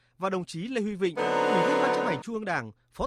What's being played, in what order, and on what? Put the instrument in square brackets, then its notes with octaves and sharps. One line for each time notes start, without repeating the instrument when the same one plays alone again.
[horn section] D3 F#3 B3 C4 D4 D#4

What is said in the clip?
và đồng chí Lê Huy Vịnh, Ủy viên Ban chấp hành Trung ương Đảng, Phó